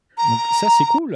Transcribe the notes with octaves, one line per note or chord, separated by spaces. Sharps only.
A#5